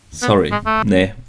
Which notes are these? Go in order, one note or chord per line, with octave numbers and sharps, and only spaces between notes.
B3
G#3
A3